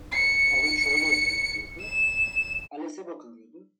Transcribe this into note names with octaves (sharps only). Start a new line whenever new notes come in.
C#7
E7